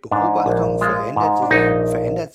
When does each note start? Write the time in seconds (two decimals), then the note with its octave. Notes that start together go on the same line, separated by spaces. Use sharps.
0.11 G#2 D4
0.46 A#1
0.81 G#3 F4
1.16 G#2
1.42 D4
1.51 A#1 D#4